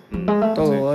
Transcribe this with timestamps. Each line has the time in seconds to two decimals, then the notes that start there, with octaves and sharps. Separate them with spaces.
0.14 F3
0.28 G#3
0.41 A3
0.60 G#3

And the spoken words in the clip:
Mm, todo, sí.